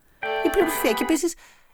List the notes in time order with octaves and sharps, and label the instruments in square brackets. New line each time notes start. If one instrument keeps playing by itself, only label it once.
[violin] A3 D5 [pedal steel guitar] G5
[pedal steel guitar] B3 G4 G#4 [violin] B5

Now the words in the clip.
Η πλειοψηφία. Και επίσης,